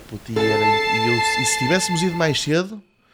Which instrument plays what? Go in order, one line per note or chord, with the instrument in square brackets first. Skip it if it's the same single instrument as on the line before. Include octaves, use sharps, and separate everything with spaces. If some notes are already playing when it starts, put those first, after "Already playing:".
[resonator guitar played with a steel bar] A4 [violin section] A5 C7